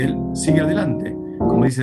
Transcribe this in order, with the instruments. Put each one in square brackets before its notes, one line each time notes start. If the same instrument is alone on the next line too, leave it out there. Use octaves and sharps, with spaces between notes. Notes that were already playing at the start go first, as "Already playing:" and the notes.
Already playing: [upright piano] C#2 C3 F3
F#2 D#3 G#3 C#4
C2 A#2 F3